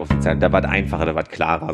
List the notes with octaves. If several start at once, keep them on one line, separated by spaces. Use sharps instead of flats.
C#2